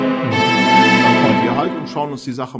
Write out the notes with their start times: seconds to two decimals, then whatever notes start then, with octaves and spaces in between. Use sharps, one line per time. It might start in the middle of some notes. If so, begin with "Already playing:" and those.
Already playing: C3 E3 G#3 C4
0.35 B2 G3 C4 E4 A4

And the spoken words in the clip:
Mhm. Ja. Und dann kommen wir halt und schauen uns die Sache